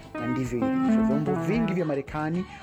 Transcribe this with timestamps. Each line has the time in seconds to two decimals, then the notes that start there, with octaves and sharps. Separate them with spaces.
0.15 D#4
0.62 C4
0.88 A3
1.27 F#3
1.36 E3
1.50 D#3
1.56 E3